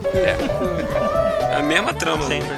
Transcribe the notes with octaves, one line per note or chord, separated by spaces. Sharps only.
C#5
D5
D5
E5
D#5
F#5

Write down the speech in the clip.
É. A mesma trama.